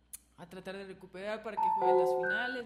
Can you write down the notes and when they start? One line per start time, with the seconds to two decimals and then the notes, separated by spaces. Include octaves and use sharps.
1.57 A5 A#5
1.81 F#4 C5 F#5 A5
2.23 F#6 G6